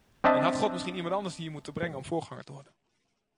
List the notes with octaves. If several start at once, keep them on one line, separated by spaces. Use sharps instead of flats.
C4 D4 D#5 E5 A5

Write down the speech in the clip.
En had God misschien iemand anders hier moeten brengen om voorganger te worden.